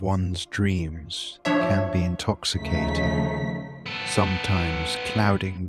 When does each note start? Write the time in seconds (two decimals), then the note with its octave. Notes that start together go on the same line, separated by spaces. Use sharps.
1.45 F3 D4 C#5 E5
2.55 D#2 C#3 F3 A3 D#4 B6
3.86 B3 A4